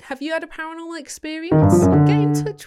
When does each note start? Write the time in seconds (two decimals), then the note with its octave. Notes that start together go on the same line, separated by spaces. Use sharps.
1.52 D#3
1.62 G2
1.72 F3
1.82 F#2
1.92 D3